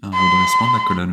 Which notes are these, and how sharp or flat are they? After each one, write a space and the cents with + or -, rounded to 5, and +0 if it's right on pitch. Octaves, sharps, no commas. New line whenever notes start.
C6 -40